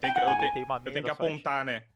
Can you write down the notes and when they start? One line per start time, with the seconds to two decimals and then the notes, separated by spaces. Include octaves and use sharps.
0.04 G5
0.16 F#5
0.28 G#5
0.40 G#5